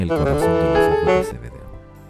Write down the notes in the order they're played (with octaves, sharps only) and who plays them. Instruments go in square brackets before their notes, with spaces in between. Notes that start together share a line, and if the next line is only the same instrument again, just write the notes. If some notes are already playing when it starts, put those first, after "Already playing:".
[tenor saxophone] E3
D3
C#3
D3
[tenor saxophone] E3 [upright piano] A4
[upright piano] G#4
A4
[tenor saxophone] F#3 [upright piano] A4